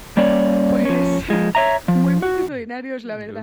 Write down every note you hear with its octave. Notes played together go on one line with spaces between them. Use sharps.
G3 A#3 C#4 C#5 D5
F3 C#4
F3 G#3
C#5 E5 A#5
F3
F#4